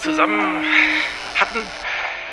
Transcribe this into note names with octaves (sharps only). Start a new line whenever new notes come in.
D#4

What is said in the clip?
zusammen hatten.